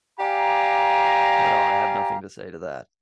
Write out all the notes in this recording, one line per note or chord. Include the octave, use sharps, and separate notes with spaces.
G4 D5 F5 G#5 A#5